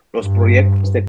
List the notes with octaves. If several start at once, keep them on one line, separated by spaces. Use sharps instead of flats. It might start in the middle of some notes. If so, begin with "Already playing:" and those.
G2